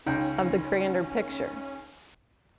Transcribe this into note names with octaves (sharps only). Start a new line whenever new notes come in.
C#2 C#4 D#4 G5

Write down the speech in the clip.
of the grander picture.